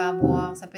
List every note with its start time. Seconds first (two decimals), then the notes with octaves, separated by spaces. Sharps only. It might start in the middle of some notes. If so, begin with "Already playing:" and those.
Already playing: F#4
0.20 E2 C3 D#3 G3 C4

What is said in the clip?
avoir, ça peut